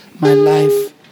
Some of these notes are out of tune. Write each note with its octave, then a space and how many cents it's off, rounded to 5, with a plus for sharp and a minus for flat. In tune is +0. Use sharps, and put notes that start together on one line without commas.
G#4 -30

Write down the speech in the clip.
my life